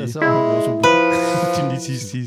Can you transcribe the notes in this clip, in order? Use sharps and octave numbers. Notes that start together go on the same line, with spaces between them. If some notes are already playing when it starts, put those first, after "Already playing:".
G#3 E4
F3 B4